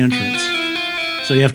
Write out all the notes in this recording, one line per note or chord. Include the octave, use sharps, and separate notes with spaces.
B3
F4
E4
F4
E4
C4